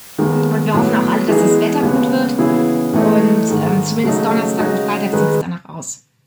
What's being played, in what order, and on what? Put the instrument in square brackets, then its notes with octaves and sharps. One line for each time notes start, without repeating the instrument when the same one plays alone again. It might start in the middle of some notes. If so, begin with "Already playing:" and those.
[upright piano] D#2 D#3 G#3 B3
A2 F#3 B3
E3 G#3 B3 D#4 G#4
D#2 C#3 G#3 B3
C#3 E3 B3 E4 G#4
A2 E3 A3 D#4
G#2 D#3 G#3
C#3 F#3 A3 D#4
C#3 G#3 D#4 F#4
D#3 G#3 D#4 G#4 B4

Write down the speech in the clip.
Und wir hoffen auch alle, dass das Wetter gut wird und ähm, zumindest Donnerstag und Freitag sieht es danach aus.